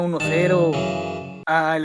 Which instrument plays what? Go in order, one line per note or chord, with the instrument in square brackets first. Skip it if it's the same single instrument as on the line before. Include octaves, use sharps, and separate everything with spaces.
[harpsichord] G2 D#3 A5
F#2 C#3 E3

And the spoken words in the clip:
1-0, al